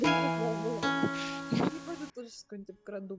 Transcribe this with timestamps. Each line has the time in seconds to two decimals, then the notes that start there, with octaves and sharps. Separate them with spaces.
0.04 E3 F5 G#5
0.83 C#4